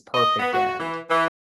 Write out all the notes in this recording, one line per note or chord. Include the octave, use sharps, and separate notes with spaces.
D#5
B3
F#4
E3
E3